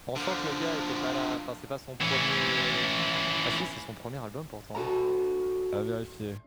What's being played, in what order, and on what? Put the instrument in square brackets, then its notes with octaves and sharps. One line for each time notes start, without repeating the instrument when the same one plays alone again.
[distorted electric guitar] D3 F3
E3 C#4
[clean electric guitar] F#4 A4 A#5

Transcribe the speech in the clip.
On sent que le gars était pas là. Enfin, c'est pas son premier. Ah si, c'est son premier album pourtant. À vérifier.